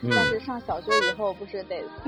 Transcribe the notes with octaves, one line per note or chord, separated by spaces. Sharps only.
B4
C#5
B4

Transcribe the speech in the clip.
但是上小学以后不是得